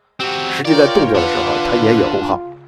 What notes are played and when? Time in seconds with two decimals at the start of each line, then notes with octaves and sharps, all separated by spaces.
0.20 C4 F#4 G4
0.65 F4 A#4 C#5 D5 G5
1.15 D4 B4 F#5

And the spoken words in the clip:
实际在动作的时候它也有功耗，